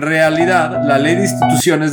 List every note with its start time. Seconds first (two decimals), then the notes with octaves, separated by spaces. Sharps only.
0.24 D#5
0.32 E5
0.40 B2 F#5
0.74 B2 E5
1.08 B2
1.42 B2 F#5